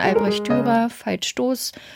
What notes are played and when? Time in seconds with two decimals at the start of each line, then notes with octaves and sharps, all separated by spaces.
0.04 G#3 F#4
0.15 A#4
0.27 G#3 G#4
0.50 C#3 D#5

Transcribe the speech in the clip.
Albrecht Dürer, Veit Stoß,